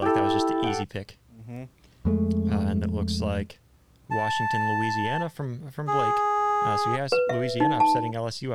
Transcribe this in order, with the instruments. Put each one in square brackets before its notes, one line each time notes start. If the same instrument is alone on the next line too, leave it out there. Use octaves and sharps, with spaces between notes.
[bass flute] E4 [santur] G4 A4
[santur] F#5 G5
[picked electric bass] F2 G#3 A3
[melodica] A5
G#4
[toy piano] B4
E5
D#4
A5